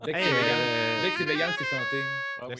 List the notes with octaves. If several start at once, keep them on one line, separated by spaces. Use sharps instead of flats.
D#4
C#4
D#4
F4
F4
G4
G#4
C#5
C5
C#5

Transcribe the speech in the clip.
Dès que Hey, c'est euh, vegan, dès que c'est vegan, c'est santé. Ah Le oui.